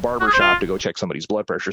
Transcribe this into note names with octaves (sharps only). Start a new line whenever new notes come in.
F#4
G#4
C5
F4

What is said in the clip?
barber shop to go check somebody's blood pressure.